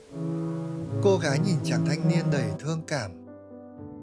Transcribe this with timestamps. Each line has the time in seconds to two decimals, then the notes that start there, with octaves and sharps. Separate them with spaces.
0.11 C#3 E3
0.87 A2 C#3
1.25 B2 D#3
1.63 C#3 E3
2.01 D#3 F#3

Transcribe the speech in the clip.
Cô gái nhìn chàng thanh niên đầy thương cảm.